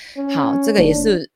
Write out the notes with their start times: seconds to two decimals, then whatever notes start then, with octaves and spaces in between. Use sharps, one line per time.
0.17 C#4
0.78 F#1 D4